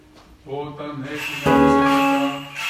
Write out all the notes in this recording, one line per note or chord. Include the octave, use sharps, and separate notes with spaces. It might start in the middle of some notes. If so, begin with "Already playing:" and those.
D#2 C#4 G#4 B4
G#5 D6